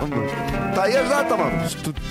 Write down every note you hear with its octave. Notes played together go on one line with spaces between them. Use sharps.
C#3
A#3
G3
G3
E4
A#3
E3